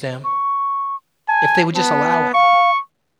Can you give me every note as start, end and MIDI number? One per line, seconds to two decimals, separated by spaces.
0.24 0.96 85
1.28 1.63 80
1.28 1.64 81
1.75 2.29 59
1.75 2.28 81
2.34 2.70 77
2.34 2.79 85